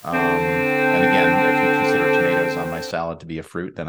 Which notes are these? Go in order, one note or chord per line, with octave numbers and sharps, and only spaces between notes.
D3 C4